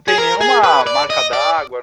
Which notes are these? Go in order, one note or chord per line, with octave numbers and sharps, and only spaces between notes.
G#4
A#4
G#4
B4
D5
D#5
D5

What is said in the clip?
tem nenhuma marca d'água,